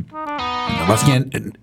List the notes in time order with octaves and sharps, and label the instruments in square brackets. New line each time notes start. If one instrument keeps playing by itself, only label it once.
[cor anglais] D#4
D4
[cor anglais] B3 [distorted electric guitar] D#4
[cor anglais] A#3 [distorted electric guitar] D#4
[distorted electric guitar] D4
[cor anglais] B3 [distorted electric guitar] D#4
[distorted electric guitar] D4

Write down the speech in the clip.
Vlastně